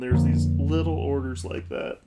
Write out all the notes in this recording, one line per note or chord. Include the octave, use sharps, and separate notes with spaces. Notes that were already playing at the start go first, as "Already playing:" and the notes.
F2 D3 F3 A#3